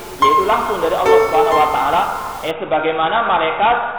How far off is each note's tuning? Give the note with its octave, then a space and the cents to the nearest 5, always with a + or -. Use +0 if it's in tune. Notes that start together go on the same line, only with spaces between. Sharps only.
C6 +30
A4 +20
C6 +10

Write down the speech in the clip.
yaitu langsung dari Allah Subhanahu wa taala. Eh sebagaimana malaikat